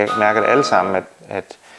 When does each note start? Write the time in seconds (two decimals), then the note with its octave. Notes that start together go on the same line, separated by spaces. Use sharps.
0.07 F2 B3 C#4 D#6
0.36 A#2 D#3 F3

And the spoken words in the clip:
mærker det alle sammen, at, at